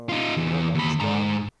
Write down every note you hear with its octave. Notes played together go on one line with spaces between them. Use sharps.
D#4 F4
E2
D#2 B5
G#2 A#5